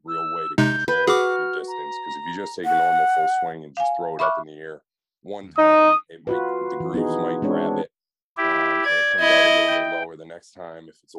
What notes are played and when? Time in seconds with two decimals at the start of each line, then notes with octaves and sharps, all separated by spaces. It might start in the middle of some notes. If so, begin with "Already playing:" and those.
0.08 E6
0.58 C3 G#3 D#4 G6
0.88 B4 G6
1.07 F#4 G#4 D6 F6
1.68 A#5
2.64 F#5
3.77 F5 G#5
4.19 E5 B5 C#6 D6 F6 F#6
5.58 D#4 D#6
6.27 F4 F#4 B4
6.80 E3
6.94 B3 D#4 G#4
7.42 G#3 C4 D4 C#5
8.37 E4 G4
8.84 D5 G#6
9.19 E4 D#5
9.68 G5